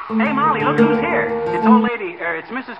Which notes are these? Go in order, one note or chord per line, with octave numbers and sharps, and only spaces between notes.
A3
D3
D#2
D3
D#2 A#3
D#2
D#2
D#2
F3
A3